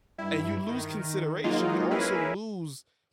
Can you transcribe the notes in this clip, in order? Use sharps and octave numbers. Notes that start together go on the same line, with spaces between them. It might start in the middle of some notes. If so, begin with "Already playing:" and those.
G2 E4
D#3
F#3 G#3 A#3 D#4 F4
C#4 E4 G#4 A#4 B4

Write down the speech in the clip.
and you lose consideration, you also lose